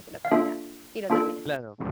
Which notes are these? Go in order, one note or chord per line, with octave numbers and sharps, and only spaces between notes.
F5
A#3 D4 F4 A4 E5
A#3 D4 F4 A4